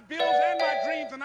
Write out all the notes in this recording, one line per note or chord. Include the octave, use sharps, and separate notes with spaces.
B4 D5 F#5
C#5 E5 G5